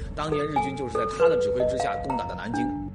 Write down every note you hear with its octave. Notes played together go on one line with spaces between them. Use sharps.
A4
G#5
A4
B4
D#5
F5
A#5
D4